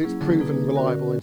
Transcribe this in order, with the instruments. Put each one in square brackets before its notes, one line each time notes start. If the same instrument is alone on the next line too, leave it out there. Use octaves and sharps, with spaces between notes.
[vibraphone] F#3 A#3 C#4 E4 G#4
[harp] D3
[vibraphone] A#3 D#4 G#4 B4
C#4 F#4 A#4 D5